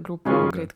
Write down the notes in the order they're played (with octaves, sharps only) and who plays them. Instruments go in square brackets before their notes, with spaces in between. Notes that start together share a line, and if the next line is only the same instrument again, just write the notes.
[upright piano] C#3 G#3 C#4 F4 G#4